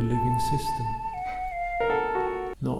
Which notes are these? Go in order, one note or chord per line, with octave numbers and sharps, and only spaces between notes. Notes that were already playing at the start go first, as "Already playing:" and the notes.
Already playing: A4
A5
F#5
F5
A#4
A4 F#5
A5
F#4
F#5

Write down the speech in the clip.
living system, not